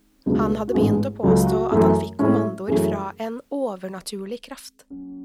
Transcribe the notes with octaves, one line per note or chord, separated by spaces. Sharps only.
C#2 B2 G#3 B3 D4
F#4
A1 G#2 G#3 B3 D4 G#4
C#2 C#3 F#3 A4
F#4
F#2 E3 A3
A2 G#3 C#4 E4
F#2 E3 A3 C#4 E4 G#4